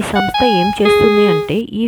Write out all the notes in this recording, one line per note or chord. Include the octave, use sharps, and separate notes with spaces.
F#5
G#5
G#4